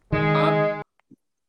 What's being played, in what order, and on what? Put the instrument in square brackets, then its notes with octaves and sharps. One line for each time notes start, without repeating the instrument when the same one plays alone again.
[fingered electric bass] D#3 [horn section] G#3